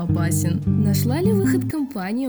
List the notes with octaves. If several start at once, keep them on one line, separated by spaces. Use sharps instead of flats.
G2 D3 D#3
G2 D3 G3
A2 G3
C4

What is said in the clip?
опасен. Нашла ли выход компания